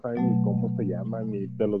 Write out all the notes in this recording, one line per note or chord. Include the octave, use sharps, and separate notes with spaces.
B2 F#3 A3